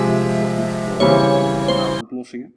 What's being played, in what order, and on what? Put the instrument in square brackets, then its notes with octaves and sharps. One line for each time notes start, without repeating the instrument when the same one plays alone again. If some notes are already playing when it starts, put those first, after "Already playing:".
Already playing: [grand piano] C3 F3 G#3 [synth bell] E5
[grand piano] C#3 E3 G3 C4 [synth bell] C#5
[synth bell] C5